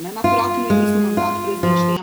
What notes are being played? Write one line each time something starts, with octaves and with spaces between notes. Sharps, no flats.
F4
G#3
F4
F3